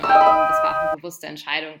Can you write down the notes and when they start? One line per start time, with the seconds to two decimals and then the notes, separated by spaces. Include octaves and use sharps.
0.03 E6
0.09 G5
0.15 D#5
0.21 B5
0.26 D#5